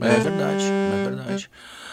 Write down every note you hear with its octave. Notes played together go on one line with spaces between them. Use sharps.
A3
G3
G3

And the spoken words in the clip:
É verdade, é verdade.